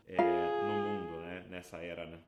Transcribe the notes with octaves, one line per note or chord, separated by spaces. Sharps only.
F4 G#4 F5